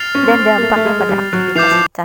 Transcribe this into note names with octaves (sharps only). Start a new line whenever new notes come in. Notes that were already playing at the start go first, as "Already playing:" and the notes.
Already playing: F6 A6 C7 F7
C#4
C4
C#4
C4
A#3
A3
A3
G#3
G#3
G3
F#3
E3 D6 G6 C7 F7
F3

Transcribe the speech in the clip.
dan dampaknya pada aktivitas kita